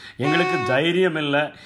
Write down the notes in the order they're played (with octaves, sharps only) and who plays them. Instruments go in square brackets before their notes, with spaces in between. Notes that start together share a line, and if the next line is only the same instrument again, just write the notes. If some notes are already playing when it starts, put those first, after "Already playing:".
[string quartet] F#4